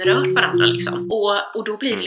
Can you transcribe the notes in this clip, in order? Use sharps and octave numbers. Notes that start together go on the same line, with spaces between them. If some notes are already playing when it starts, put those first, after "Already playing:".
C#3 F#4
F3
B2 F4
F#3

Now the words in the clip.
rört varandra liksom. Och, och då blir det Mm.